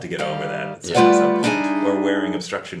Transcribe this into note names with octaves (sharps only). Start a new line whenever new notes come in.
D#3 G3 F5
G3 A3 F4 B4 D5 F#5
G3 D4 D#4 G#4 E5 G#5